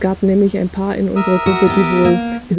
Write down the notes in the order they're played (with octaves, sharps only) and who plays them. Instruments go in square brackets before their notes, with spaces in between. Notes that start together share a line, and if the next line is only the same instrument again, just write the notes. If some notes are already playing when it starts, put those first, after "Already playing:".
[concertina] A#4 E5 D#6
[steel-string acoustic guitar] F#4
B3 G4
A#3